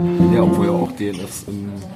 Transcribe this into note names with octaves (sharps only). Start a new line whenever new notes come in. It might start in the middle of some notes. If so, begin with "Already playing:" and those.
Already playing: F3
F3
F3